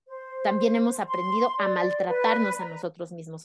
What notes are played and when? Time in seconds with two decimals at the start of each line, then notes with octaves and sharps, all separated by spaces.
0.08 C5
1.07 C6
1.58 D5
2.07 B4
2.58 A#5